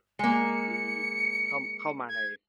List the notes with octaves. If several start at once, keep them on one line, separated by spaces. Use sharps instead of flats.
G#3 A#3 C#7
G#6